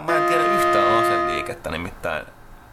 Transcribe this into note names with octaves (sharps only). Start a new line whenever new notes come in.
F4 D#5